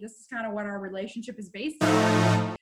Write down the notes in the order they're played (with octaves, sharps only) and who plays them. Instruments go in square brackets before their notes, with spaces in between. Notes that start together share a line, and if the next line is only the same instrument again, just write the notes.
[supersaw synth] A2 F3 A3 D#4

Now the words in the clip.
This is kind of what our relationship is based on is